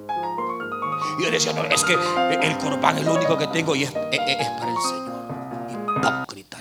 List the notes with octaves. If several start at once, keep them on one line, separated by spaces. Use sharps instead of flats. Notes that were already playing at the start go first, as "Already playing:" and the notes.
Already playing: G#2
G#5
F3
A#5
A#3 C6
C#6
G#2 F6
D#6
D#2 C#6
D#6
D#3 C#6
A#3
D#2
G2 D#6
F6
F3 D#6
C6
C4 F5
G2
C4
A#2
G3 D#5
C#5
C2 D#5
G2
D#3
A#3 D#5
G2 F5
A#2 G#5
F3 A#5
C#6
C4 D#6
A#2
C2
A#2
G#3
D#6
C2
F6